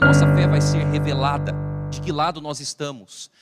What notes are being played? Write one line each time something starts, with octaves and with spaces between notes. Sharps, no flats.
G1 C#4 F6